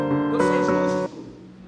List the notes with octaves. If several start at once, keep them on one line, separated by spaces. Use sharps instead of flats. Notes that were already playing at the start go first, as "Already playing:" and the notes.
Already playing: D3 G3 A#3 C5
D3
F#3 B4
F#3